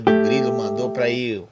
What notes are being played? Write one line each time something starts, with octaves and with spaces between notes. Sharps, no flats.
A3 G4